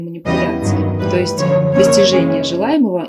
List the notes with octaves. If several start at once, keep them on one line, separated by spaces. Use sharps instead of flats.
E2 C#3 E3 G3 B3 D#5
G2 D#3 F#3 B3
A2 E3 G3 B4
F#2 D3 F3 C#5
F#2 C#3 F3 A#3 C#5
C#3 E3 G#3 C#4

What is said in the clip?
манипуляции. То есть достижение желаемого